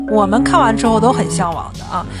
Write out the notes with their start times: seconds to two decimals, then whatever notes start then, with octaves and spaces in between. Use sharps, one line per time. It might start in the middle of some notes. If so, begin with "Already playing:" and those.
Already playing: C#4
0.08 C#5
0.34 C#3 C#4
0.59 G#4
0.85 E3 A5
1.10 G#4